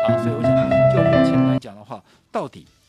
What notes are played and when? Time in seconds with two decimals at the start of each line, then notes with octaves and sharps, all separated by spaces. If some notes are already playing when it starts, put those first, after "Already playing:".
Already playing: E5
0.08 A#2
0.26 A#2
0.44 C3 E5
0.62 C2
0.71 E5
0.80 C2
0.97 E3 D5
1.06 E5
1.13 C4 D5
1.34 C3